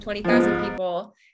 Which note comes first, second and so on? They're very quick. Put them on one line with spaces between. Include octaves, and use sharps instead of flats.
F3 B3 G#2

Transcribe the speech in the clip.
20,000 people